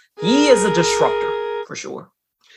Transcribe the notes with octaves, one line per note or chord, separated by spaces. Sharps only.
G#4 A#4